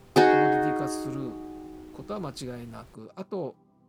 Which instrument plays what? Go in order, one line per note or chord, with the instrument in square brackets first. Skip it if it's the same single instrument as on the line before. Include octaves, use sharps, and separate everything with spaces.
[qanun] D#4 F#4 G#4